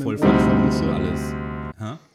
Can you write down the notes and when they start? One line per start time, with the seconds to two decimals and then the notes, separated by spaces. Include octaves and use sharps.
0.22 D2 C3 G3 C4 D#4